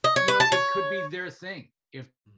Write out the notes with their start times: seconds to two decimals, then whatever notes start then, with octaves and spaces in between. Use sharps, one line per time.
0.04 D#5
0.16 C#5
0.28 B4
0.40 A5
0.52 C#5